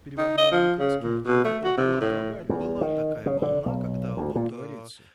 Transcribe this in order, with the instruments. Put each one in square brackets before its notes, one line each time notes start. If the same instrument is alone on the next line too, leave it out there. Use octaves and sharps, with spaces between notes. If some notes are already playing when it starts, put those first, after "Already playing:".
[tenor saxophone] D#4
D#5
F3
C#3
A#2
B2
A3
F#4
C3
A2
[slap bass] E2
D#3
C#3
D3
B1
D2
A#2